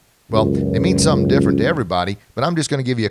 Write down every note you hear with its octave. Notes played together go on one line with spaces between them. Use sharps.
C#2 F#2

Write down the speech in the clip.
Well, they mean something different to everybody, but I'm just going to give you a